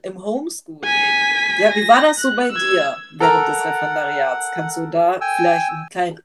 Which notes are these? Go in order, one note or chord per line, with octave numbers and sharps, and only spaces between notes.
G#5 B6
A#6
F#6
E6 G#6
A4 A#4 F#5 A#5
G5 G#5 E6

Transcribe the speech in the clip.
im Homeschooling? Ja, wie war das so bei dir während des Referendariats? Kannst du da vielleicht einen kleinen